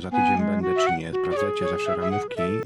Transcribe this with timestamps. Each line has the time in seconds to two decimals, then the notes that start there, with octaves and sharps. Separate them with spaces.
0.11 B3 G#5
0.38 G#3
0.62 F#4
0.76 E5
0.87 F#5
1.12 F#4
1.31 D5
1.36 G#4 C#5
1.61 C#5
1.86 E5
2.01 E5
2.11 F#5
2.29 B4
2.36 A4 E5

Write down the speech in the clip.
za tydzień będę, czy nie. Sprawdzajcie zawsze ramówki.